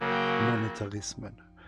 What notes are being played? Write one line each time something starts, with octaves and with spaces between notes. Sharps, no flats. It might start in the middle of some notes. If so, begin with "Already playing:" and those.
Already playing: C#3 F#3 A#3
G5